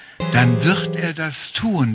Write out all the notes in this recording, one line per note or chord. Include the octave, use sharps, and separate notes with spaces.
E3 F#3 G4 G#4 C5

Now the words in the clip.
dann wird er das tun.